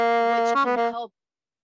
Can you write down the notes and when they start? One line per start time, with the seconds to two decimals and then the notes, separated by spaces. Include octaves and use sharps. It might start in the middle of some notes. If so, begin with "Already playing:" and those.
Already playing: A#3
0.55 C#4
0.65 B3
0.77 A#3